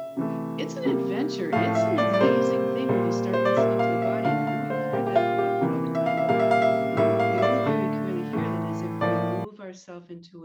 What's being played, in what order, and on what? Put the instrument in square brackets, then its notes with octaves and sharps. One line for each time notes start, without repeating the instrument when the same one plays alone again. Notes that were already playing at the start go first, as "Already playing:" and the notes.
Already playing: [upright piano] E5
C3 E3 A3
C3 G3 A#3
A2 F3 A3 F5
E5
D5
D5
C3 G3 A#3 C5
A#2 G3 A#3
C5
D5
A#2 G3 A#3 E5
F5
E5
D3 A3 F5
F5
C5
A#2 G3 A#3 G4
G4
F4
G4
C3 E3 A#3
E5
F5
E5
A#2 G3 A#3 F5
E5
F5
E5
A2 G3 A#3 E5
F5
E5
D5
D3 A3
A2 E3 A3
A2 F3 A#3 D5